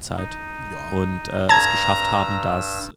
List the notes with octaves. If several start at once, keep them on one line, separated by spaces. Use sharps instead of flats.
D#4
G2 A5 A#5 E6 G#6